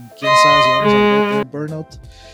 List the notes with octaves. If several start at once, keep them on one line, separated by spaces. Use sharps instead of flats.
D#5 C6
G#3